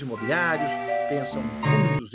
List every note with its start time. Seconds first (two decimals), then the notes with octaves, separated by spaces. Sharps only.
0.14 B2 G4 E5 C6 F6
0.55 F5 A5
0.88 D5 F5 F#5
1.31 D2 A5
1.63 B2 D3 D#4 C#5 A#5 C6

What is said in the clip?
imobiliários, pensam em fundos